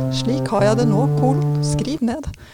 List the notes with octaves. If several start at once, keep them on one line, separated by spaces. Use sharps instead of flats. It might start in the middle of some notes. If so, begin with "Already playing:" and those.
Already playing: C3
C3
D3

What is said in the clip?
Slik har jeg det nå, kolon. Skriv ned.